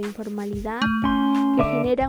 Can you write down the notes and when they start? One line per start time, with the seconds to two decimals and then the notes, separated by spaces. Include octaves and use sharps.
0.82 A3
1.04 C#4 C6
1.59 D3 E5 D6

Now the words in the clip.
informalidad que genera